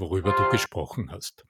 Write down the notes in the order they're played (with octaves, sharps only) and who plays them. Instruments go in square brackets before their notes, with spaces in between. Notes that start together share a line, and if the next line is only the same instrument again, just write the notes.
[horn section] C3 G3 C4 F4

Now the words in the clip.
worüber du gesprochen hast.